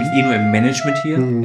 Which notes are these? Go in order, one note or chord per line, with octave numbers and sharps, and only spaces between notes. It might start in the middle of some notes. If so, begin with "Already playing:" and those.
Already playing: F5
E5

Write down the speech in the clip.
Ich bin eh nur im Management hier, mhm.